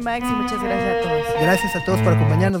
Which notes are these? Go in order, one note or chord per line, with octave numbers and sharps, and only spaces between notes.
B3
A#3
A#5
A2